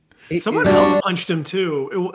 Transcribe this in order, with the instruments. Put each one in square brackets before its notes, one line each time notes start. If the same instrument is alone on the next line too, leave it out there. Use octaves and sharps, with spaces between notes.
[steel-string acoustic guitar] G3 D4 F#4